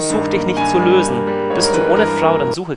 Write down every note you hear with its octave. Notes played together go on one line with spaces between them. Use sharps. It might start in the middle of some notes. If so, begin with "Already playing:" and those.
Already playing: D#3
G2
A#3
G2 G#5
G3
A#3
G3
G#2 C#5
A#4
E3 B4
G2 A#4
A#3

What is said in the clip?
such dich nicht zu lösen. Bist du ohne Frau, dann suche